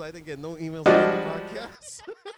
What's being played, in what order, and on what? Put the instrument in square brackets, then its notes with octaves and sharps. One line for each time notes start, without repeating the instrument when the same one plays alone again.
[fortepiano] F3 G3 G#3 D4 F#4 D#5